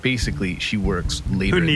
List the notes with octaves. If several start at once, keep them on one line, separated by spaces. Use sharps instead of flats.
D3
D#3
D3
B2
A#2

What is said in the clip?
basically, she works later. Who in the